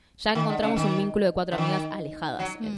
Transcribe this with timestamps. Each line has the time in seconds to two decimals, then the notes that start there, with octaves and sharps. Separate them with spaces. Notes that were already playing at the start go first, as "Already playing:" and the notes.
0.35 D#3
0.49 D3
0.63 C#3
0.76 D#3
1.52 D3
1.58 D#3
2.39 F#3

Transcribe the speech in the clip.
Ya encontramos un vínculo de cuatro amigas alejadas en Mm.